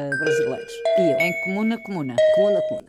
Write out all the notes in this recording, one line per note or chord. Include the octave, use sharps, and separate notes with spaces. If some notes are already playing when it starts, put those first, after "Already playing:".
G6
A#4
E5
C#7
D#5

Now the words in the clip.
uh, brasileiros. E eu. Em comuna, comuna? Comuna, comuna.